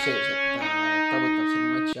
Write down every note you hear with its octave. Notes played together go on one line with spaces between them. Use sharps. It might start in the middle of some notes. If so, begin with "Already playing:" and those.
Already playing: C#4
D#4